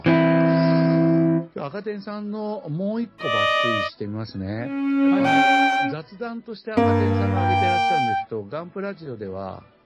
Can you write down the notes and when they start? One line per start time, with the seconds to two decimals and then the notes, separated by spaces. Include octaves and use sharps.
0.06 E3 C4 E4
3.23 D5 D#5
4.60 C#4
5.25 G5
6.77 G2 A#3
7.37 G5